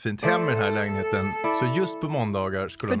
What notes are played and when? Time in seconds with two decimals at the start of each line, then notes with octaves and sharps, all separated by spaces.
0.23 A3 A4 C5 D5
1.44 E4 D5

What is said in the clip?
fint hem i den här lägenheten. Så just på måndagar skulle För